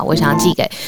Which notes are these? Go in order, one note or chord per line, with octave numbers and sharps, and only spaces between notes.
A2 F3 A3
A5 C6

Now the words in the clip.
我想要寄给